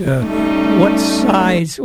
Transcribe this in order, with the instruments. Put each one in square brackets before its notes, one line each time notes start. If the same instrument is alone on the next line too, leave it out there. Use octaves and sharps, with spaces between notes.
[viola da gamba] G3 C#4 D#4 [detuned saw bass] A3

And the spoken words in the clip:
Uh, what size?